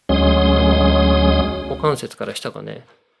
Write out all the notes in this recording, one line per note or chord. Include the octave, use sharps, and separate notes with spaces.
D2 F#3 G#3 C#4 C6 D#6